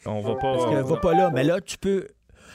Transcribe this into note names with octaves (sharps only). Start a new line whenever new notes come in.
C3
G5
E4
D#4
C3
D5
G5
C#2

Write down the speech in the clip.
On va pas. Parce que on- va non. pas là. Mais là, tu peux